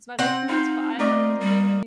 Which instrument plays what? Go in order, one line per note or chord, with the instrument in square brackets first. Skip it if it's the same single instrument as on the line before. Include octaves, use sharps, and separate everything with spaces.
[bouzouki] C4 F#5
[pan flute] D#4 [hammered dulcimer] F4 C5
[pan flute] A3 [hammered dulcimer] A#4 D5 D#5
[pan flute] G3